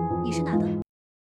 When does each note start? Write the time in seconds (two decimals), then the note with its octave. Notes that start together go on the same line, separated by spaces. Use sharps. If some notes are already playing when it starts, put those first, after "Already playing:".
Already playing: F2 E3 G#4
0.11 F2
0.32 E3
0.53 G#2 F4